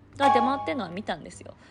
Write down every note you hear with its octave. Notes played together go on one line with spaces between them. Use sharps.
G#3 G5 G#5 C#6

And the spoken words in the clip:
が出回ってるのは見たんですよ。